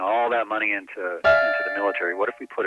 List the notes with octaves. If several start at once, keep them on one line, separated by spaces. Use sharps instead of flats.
D5 E5 F5 G#5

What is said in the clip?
all that money into into the military, what if we put